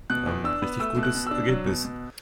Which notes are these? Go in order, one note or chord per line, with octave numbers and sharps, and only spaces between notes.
B2 F#6
E2
D4 E6
B3
A3 E6
B2
F#6
B2
D4 E6
F#3
B2
B2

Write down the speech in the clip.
Ähm, richtig gutes Ergebnis.